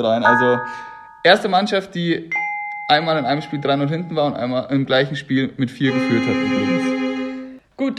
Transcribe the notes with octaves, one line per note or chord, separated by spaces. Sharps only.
A5 A#5 D#6 F#6 G#6
G#5 C7
C4 G#4